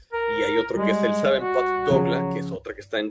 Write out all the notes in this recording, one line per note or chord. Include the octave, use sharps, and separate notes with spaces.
A#4
G3 G#3
F#4
C#3 F3 F#3 G#4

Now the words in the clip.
y hay otro que es el Seven Pot Dogla, que es otra que está en